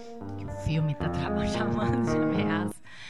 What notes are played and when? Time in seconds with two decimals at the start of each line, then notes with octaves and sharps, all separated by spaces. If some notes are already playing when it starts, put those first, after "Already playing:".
Already playing: A#3
0.21 G2
0.48 D4
0.75 D4
1.00 F2
1.28 G#3
1.54 A#2
1.82 A#2
2.07 D#3
2.35 G#2